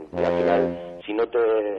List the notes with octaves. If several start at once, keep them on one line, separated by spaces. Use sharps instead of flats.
F2